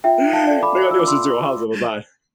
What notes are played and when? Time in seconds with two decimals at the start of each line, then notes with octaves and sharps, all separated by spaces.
0.04 F4 E5 G5
0.33 F5 A5
0.47 A4 D5
0.63 B5 D6
0.91 F4 E6
0.99 D6
1.07 C6 E6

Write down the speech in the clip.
那个六十九号怎么办？